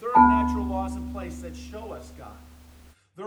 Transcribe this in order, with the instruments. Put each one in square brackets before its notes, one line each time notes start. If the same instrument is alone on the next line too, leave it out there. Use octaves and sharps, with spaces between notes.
[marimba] D2 B3 A5 B5